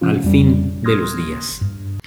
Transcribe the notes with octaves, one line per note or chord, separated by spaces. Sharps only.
C3 F3 C#4 F4
F2 G3 C#4
C6 D#6 F6 F#6 G#6 A#6
G2